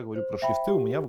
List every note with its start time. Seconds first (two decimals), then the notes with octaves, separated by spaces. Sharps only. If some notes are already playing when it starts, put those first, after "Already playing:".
0.16 C5
0.42 E5 G5 B5
0.69 G4